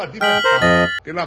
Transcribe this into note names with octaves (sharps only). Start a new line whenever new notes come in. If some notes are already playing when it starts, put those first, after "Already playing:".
G#3 G5 F6 B6 F#7
A#4 C5
F2 F3 D#5 A6